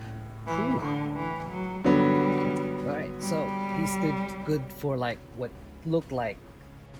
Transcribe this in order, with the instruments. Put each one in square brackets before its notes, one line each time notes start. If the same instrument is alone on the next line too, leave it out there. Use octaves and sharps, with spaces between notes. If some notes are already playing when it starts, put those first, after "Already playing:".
Already playing: [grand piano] A2
[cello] E3
D3
E3
F#3
[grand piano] D3 F#3 B3 [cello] G3
[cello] G3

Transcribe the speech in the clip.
Whew. Okay. All right, so he stood good for like what looked like